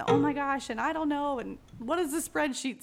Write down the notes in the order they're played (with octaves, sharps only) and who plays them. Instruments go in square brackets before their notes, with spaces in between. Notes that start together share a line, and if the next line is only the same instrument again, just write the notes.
[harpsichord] G#4 A#4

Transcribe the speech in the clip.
the, oh my gosh, and I don't know, and what does the spreadsheet